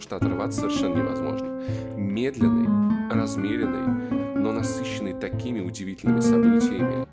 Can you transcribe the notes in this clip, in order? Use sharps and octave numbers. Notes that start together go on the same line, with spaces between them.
A2 C#4
D4
C#4
A2 C4
A2
A2 A#3
G#3
A3
A2 C#4
D4
C4
A2 B3
C#4
C#4
A2 C4
A2
B2 A#3
A#3
A#3
B3
B2 C4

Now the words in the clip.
что оторваться совершенно невозможно. Медленный, размеренный, но насыщенный такими удивительными событиями